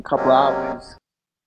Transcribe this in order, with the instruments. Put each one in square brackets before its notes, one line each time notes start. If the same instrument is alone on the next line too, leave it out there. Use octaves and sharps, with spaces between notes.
[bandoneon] C3 F#3 G#3 A#3 C4 C#4